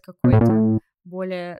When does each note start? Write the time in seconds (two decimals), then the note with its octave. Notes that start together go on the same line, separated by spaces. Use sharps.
0.24 B2
0.33 A2
0.41 A#2
0.49 A2